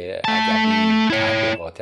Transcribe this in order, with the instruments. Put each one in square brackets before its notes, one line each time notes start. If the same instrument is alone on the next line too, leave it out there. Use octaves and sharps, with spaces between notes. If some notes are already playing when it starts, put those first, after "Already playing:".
[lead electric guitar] A3 A5
E4 C#5